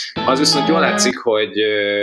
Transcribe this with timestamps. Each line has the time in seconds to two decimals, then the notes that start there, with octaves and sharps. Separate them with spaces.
0.17 E3 A4
0.52 A3 G#4
0.68 F#3
0.87 G#3 G#4